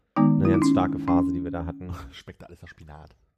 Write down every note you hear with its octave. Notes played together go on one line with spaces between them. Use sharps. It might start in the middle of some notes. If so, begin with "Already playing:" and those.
D#3 G#3 B3 D#4
E4
D#4
C#4
C#4